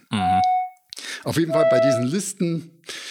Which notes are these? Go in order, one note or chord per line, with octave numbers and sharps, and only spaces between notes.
F#5
E5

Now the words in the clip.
Mhm. Auf jeden Fall bei diesen Listen